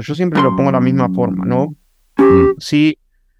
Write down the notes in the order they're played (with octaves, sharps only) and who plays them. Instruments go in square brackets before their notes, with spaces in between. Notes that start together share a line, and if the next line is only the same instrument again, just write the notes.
[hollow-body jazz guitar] F#2 A#4 C6
[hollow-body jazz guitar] C#4 [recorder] G4